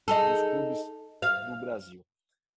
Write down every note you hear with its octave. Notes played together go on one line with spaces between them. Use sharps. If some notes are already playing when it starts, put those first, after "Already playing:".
D#4 G#4 A4
F5